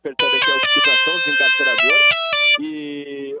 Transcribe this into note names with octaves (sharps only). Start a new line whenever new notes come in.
B4
C5
D5
C5
E5
D5
E5
D5